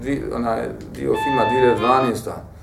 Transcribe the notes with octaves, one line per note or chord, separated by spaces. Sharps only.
A5
F4 D#6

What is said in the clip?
onaj dio filma 2012.